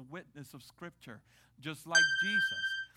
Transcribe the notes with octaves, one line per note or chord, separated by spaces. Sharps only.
G6